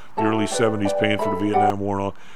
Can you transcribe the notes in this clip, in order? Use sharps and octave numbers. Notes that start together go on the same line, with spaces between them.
F#4 A4 E5 A5
B4 D5 G5
B4 D5 G5
A4 E5 B5
G4 D5 F#5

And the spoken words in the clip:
the early '70s, paying for the Vietnam War and all."